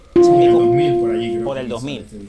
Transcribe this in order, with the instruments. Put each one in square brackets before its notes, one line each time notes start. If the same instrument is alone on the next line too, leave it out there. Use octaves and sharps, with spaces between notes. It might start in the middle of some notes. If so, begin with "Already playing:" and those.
[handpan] F4